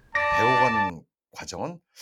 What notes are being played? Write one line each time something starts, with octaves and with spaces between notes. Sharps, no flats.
D5 A5 A#6